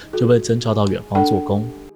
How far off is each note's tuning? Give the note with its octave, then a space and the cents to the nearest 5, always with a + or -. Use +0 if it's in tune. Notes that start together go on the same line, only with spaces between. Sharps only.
F#4 -25 A4 -30
D4 +0 A4 +15 F#5 +40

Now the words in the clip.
就被征召到远方做工。